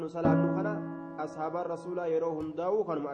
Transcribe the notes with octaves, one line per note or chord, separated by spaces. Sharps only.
E3 C#4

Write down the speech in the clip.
nu salaannu kana ashaabaan rasuulaa yeroo hundaa'uu kanuma